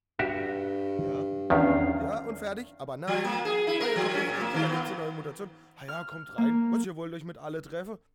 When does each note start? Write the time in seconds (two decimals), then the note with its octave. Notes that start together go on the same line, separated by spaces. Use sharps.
0.19 G2 F#4 G4 E5
1.50 E2 D#3 C#4 D4 F5
3.07 F3
3.25 A#3
3.45 G#4
3.67 E4
3.80 A#4
3.96 F3
4.15 C#4
4.29 A#2
4.41 A#3
4.54 D#3
4.69 B3
5.88 F6
6.38 A#3